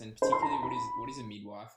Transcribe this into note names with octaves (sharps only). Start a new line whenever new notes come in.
C5
C6
A#5
A5
B5